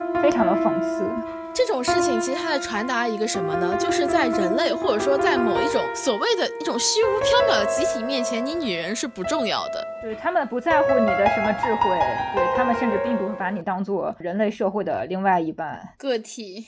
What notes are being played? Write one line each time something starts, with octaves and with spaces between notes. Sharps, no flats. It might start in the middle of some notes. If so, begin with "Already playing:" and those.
Already playing: E4 F4
F4
E4
F4
G4
F4
F4
F4
E4
F4
G#4
G4
F4
F4
A#4
C5
C#5
E5
E5
E5
E5
C#5
E5
F5
G#5
G#5
A#5
A#5
G#5
G5
C5
C5
A#4
C#5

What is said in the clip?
非常的讽刺。这种事情其实它在传达一个什么呢？就是在人类或者说在某一种所谓的一种虚无缥缈的集体面前，你女人是不重要的。对他们不在乎你的什么智慧，对他们甚至并不会把你当做人类社会的另外一半个体。